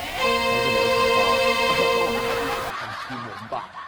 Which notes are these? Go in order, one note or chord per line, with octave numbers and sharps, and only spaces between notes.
A#3 C5